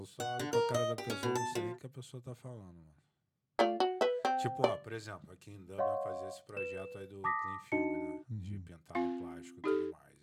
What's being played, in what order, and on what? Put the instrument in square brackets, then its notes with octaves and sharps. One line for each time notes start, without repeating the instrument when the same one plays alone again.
[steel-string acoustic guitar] F#5
D3
A#4
D#5
G4
C#4
B2
A5
F3
[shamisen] A3 F4 D5
F#4
B4 E5
C4
D5
[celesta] C#5 D#5 F5 F#5 C6 C#6
B4 E7
A5 D6 D#6 A#6 B6
D4 D#4 F#4 D#5 A5 C#7
[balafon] C4 F4 F5
D#4 G4 A4